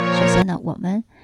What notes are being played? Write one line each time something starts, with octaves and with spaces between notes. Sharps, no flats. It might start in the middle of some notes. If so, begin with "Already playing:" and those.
Already playing: A#2 F3 A#4 C#5